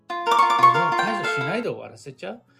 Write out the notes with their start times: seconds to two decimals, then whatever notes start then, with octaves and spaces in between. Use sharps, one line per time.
0.10 F4
0.27 A#4 D6
0.38 C#6
0.42 F4
0.50 D6
0.59 F4 C#6
0.74 A#4 F5
0.92 F4
0.99 G5
1.07 F4
1.24 A4 F5
1.41 E4